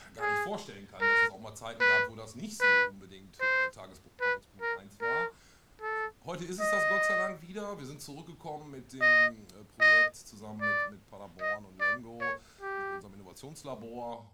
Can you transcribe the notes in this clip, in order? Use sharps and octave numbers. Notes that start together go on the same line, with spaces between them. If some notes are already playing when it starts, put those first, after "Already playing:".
G#4
A#4
B4
B4
C5
B4
A#4
A#4
A4
D#5
D#5
D#5
D5
D#5
D5
C#5
G4